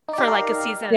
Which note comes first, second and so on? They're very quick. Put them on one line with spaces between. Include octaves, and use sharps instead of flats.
D#4 D5 G4 F5 A#4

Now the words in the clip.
for like a season and